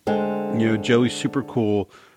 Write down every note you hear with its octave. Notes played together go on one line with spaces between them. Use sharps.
D3 G#3 C4